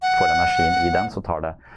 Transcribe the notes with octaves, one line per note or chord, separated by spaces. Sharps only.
F#5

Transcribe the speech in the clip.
får energien i den, så tar det,